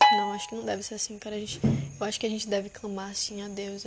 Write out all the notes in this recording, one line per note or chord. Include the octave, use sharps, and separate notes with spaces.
G#5 B5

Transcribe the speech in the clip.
Não, acho que não deve ser assim, cara. Gente, eu acho que a gente deve clamar assim a Deus.